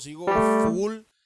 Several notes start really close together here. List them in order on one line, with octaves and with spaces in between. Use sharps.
G3 G4 A3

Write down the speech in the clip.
sigo full